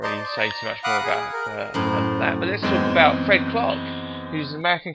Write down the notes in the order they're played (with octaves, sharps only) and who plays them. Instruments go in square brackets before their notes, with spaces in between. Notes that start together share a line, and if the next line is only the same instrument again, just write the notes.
[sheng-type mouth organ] C5 D5 D#5 A5 A#5 C6
D5
A#5
F5 F#5 B5 D6 D#6 F#6
G#4
A#4
[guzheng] F#2 A2 C5
[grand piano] F#2 E3 G#3 B3 C4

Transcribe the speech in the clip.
really say too much more about uh, her than that. But let's talk about Fred Clark, who's an American